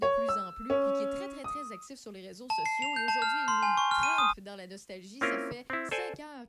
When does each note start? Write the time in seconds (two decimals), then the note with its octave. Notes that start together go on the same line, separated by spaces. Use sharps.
0.02 C#5
0.29 E6
0.70 C#4
1.44 D#6
2.50 A5
2.66 C7
2.82 F7
2.96 G6
3.08 A5
3.22 F6
3.48 C6
3.63 G#5
3.77 C#6
3.91 F6
4.03 D#7
4.18 D#6
5.21 A#3 C4 C#4 E4 F4 A#4
5.70 C4 E4
5.91 A4 C5 D5 G#5